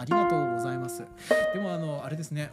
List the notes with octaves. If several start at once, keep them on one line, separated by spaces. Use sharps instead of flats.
F4
D#5